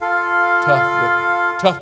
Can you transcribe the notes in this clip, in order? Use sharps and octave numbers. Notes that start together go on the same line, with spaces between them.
F4 A4 F5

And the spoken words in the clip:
tough, that tough